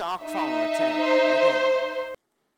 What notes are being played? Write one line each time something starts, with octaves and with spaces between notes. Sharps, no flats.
D#4 E5
C5